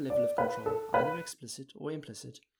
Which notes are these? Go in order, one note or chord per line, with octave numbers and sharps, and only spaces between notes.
D5
B4
A4
B4